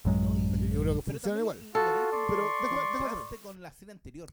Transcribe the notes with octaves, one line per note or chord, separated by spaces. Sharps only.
A1 F#2 F#3 G#3
F4 F#4 A4
D5 C6 C#6